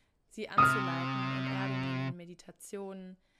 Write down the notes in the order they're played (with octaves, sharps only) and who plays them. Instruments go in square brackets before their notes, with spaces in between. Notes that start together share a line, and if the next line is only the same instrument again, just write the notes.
[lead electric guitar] C3 [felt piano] D#6 F6